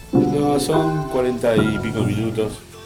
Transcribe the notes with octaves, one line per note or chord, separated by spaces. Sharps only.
B2 D3 F3 G3 G#3 C4
E4 G4 G5 C6 F#6
G1 D2 F6
B1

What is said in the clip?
No, son cuarenta y pico minutos